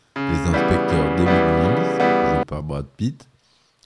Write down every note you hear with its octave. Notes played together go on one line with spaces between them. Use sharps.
C#3
E3 G3 B3
C#3
E3 G3 B3
C#3
E3 G3 B3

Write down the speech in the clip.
des inspecteurs David Mills, joué par Brad Pitt,